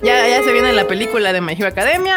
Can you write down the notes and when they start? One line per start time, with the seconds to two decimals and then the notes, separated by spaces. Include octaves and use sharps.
0.01 G#2 D#3 G#4
0.48 G#2 D#3
0.96 E3 A4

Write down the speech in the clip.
Ya, ya se viene la película de My Hero Academia.